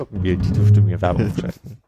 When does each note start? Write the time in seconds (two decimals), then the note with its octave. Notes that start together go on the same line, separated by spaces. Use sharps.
0.15 F#2
0.28 F#2
0.40 G#2
0.51 G#2
1.12 D#3
1.36 F3